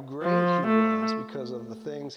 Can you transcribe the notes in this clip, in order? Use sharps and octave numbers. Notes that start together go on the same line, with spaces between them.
F3
A3